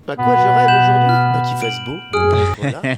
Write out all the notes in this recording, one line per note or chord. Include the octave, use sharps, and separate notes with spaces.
B2 B3
G6 E7 F#7
F6
D7 F#7
F#2 G#4 D#6 F6 D7